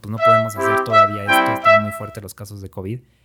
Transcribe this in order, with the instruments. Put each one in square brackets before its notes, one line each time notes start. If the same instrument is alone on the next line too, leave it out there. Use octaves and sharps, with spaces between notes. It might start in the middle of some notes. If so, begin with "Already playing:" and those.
[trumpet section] E5
C4 E4 G4
E5
G3 C4 E4 G5
E5